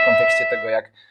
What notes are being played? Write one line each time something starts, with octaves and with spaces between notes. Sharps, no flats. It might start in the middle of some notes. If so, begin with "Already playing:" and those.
Already playing: E5